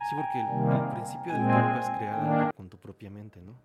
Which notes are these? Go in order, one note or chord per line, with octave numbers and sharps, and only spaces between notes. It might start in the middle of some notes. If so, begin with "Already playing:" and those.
Already playing: G#5 A#5
G5
C3 D#3 G3 A#3
A#2 G#3 C4 G#5
G5
G#5
D#3 A#3 D4 G5